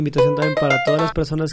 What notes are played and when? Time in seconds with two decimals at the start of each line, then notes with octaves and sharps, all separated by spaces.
0.18 B4
0.42 C5
0.57 D#5
0.70 F5
0.87 D#5
0.99 A3